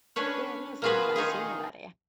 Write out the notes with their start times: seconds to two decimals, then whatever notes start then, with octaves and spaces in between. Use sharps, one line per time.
0.16 C#4 D4 B4 C#5
0.82 A#3 B3 F4 F#4 G#4 B4
1.16 D#3 D#4 F4 G#4